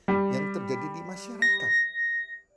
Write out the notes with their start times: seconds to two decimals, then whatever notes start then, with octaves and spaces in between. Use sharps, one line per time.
0.08 G3
1.42 A#6